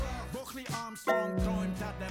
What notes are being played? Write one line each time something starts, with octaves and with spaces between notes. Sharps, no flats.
F#3 F#4 B4 E5